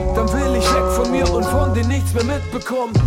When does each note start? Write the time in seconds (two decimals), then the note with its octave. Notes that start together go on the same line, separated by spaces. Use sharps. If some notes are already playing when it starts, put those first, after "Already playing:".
Already playing: F#3
1.10 F3
1.41 F#3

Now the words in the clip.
Dann will ich weg von mir und von dir nichts mehr mitbekommen.